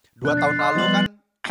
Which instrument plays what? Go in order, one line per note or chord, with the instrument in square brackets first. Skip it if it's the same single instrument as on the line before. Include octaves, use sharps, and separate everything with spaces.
[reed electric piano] F2 B2 D4 [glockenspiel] F#6
[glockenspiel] A6 C7
[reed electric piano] D#5 C6 F6
[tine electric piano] F3 G3 B3 [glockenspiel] A6 F#7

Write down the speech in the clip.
dua tahun lalu kan